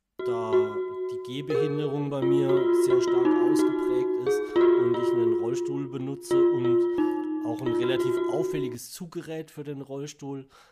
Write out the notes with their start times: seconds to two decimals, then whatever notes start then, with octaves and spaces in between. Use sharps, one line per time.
0.19 F#4
0.53 F#4
1.50 A#4
1.55 G#4
2.22 F4
2.49 F#4
2.57 F4
2.90 F#4
3.08 F4
3.25 D#4
3.59 F#4
4.26 G#4
4.56 F4
4.61 F#4
4.94 F4
6.31 F4
6.65 F4
6.98 D#4
7.66 F4
7.83 F#4
8.00 F#4
8.17 F#4